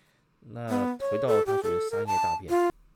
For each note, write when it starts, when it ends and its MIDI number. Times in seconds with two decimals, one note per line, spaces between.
0.69 0.90 59
1.00 1.27 73
1.27 1.45 69
1.46 1.63 67
1.63 1.88 69
1.91 2.06 70
2.07 2.34 81
2.49 2.67 65